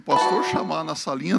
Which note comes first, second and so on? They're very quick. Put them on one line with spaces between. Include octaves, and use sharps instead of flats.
B4 A5 F#4 D5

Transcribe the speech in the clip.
pastor chamar na salinha